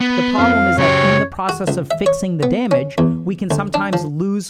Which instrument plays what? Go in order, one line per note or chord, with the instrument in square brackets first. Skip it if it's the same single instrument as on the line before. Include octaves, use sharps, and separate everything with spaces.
[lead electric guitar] B3
[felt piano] F2 [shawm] F5
[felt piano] F#2 [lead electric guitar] C#3 G4 [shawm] C#5
[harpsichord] F#4
C#2
E5
C#5
B3
C#4
E2
D2
D4
F3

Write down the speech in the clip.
The problem is that in the process of fixing the damage, we can sometimes lose